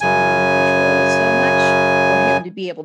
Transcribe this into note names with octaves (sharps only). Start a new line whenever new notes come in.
F#2 C#3 G#5